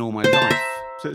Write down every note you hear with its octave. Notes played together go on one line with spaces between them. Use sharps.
C5
A5
A#5
E5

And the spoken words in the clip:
all my life. So,